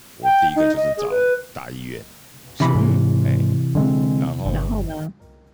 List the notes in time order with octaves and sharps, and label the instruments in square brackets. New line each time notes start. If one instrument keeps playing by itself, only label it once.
[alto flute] G5
D#4
D#5
G#4
B4
[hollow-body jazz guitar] C3 E3 B5
[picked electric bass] G#2
D3 G#3 C4
G1